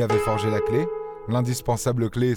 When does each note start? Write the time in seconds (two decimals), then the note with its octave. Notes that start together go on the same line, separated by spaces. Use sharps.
0.10 E3 G#4 A4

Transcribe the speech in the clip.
avait forgé la clé? L'indispensable clé